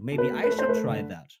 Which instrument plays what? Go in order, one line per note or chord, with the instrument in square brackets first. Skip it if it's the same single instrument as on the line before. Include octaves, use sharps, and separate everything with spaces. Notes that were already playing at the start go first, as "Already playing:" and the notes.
[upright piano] B2
B4
A3
B4
A3
C5
A3 B4
D3